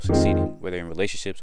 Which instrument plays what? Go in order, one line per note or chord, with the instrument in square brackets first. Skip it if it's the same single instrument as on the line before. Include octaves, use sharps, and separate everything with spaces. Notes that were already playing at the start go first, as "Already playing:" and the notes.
[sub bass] F#2
[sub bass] F2 [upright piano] D#3 G#3 C4 F4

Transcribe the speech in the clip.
succeeding, whether in relationships